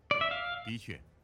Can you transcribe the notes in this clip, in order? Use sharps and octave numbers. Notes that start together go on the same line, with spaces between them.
D5
E5
F5